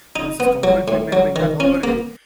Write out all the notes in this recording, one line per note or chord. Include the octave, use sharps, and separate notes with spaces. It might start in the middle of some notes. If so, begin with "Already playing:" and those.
D#4
B3
F#3
A2
F#3
D#3
C#4
A#3